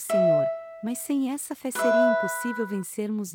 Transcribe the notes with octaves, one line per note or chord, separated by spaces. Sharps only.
E5
B4 E5